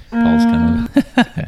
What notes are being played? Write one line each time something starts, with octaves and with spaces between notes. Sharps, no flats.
A#3